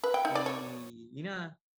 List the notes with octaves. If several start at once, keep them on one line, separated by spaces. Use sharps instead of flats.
B4
G5
D#4
D5
C#5